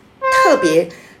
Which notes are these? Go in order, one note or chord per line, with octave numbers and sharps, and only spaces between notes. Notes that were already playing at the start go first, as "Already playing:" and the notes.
C5